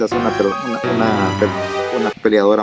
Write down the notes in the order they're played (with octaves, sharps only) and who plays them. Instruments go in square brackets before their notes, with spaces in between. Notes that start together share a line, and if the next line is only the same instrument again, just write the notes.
[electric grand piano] G#1 F4 F#4 [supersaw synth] G5 G6 G#6
[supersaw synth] C#5 G#5 [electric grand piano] C#6 D#6
[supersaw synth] G2 B5 [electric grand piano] B2 F#3 E4
[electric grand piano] F#2 [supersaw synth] G4 D#5
[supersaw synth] G#4 A4 F#5 [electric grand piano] B4